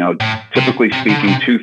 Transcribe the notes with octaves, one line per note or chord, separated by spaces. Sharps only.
A2
C3
C3
D3
C3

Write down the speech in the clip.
know, typically speaking, two